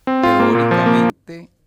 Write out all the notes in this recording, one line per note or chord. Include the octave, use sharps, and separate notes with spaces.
C4
F4
A#3
A#2
F3
A#3